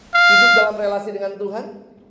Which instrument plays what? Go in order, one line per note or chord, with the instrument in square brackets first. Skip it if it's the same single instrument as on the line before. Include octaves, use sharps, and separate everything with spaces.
[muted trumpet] F5